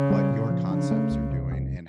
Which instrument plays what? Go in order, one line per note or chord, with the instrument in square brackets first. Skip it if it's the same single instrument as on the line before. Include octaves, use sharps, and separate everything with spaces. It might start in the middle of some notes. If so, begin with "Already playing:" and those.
Already playing: [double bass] C#3
[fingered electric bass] G3
A#2
F3
[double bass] C#3 [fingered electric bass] D4
[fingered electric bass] A3
C2
C3
C2